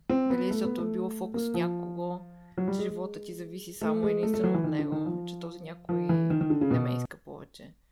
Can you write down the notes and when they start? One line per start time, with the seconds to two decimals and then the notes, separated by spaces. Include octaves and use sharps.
0.09 C4
0.30 B3
0.51 A3
0.65 B3
0.78 A3
1.34 A#3
1.54 F3
2.58 F#3
2.68 G3
2.78 G#3
2.89 G#3
3.81 A3
4.03 G#3
4.23 A3
4.34 A3
4.44 F#3
4.54 E3
4.64 D#3
4.79 D3
4.92 D#3
5.06 F3
5.89 F3
6.09 E3
6.30 D#3
6.41 D#3
6.50 D3
6.61 C#3
6.71 B2